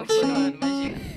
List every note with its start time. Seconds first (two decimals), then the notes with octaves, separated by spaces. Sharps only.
0.09 A4
0.23 C#4
0.35 C#4
0.62 C#4